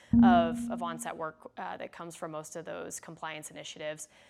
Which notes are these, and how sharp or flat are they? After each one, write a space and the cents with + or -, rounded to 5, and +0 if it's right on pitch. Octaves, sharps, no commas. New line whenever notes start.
A#3 +25